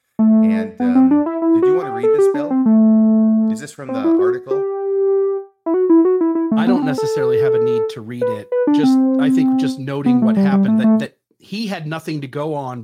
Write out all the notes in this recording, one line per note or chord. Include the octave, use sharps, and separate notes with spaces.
A3
B3
C4
D4
E4
E4
F#4
G4
A4
G4
D4
C4
A3
C4
E4
F#4
G4
E4
F#4
E4
F#4
E4
E4
A3
B3
D4
C4
A4
B4
B4
D4
C4
B3
A3
G3
G3
A3
A3